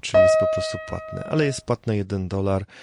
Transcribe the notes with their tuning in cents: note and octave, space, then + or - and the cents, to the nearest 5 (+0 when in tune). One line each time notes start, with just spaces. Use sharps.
D#5 +25